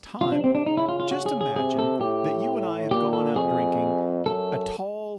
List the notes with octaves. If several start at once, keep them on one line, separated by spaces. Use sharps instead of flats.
C3 F4
D4
C4
D4
C#3 D#4
E4
F4
F4
F#4
G#4
G#4
C3 G#4
A4
A2 G4
A#2 G4
A4
F2 G#4
F#2 A4